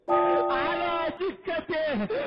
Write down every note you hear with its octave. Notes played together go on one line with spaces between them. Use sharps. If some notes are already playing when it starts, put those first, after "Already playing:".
F4 D5 E5 G5 A5 D#6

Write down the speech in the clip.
على سكته.